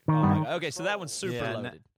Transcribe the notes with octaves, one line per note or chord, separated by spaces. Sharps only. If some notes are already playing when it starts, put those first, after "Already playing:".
D#3
G2 G3 B3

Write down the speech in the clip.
Oh my god. Okay, so that one's super yeah, loaded.